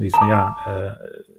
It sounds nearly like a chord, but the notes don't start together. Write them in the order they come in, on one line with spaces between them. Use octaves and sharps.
A#5 A5 D6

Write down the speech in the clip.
Die van ja, eh,